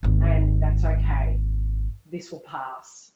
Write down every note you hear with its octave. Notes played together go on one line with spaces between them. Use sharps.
G#1 D#2